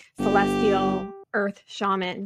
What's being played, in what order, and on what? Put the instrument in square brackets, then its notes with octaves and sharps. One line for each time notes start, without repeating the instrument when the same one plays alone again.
[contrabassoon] G1 [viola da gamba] G4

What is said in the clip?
celestial earth shaman.